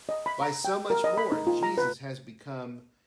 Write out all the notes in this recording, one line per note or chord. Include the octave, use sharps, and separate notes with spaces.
D#5
B5
A#5
G5
A#4
D#5
B5
D#4
F4
A#5
B4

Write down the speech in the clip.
By so much more, Jesus has become